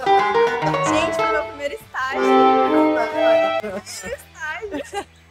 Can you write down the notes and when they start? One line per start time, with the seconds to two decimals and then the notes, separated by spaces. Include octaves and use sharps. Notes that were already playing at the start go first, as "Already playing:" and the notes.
0.06 G4
0.19 G#3
0.34 A#4
0.47 B3
0.62 D#3
0.74 C#5
0.86 G#2
1.01 E4
1.19 A4
2.13 C4 G4 A4 C5
2.68 D#4
3.17 E5 G5